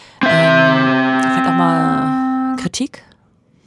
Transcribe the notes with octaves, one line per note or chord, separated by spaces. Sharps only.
C4 E5